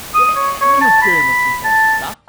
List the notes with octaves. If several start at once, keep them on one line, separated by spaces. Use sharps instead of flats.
D#6
C#5
C#5
A5
B5
A5